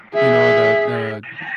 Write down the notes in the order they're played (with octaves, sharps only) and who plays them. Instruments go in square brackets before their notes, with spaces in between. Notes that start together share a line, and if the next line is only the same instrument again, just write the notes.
[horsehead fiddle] G#4 [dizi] E5